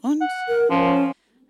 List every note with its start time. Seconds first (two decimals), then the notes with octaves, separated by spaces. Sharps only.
0.21 F#5
0.48 A#4
0.70 F3 C#4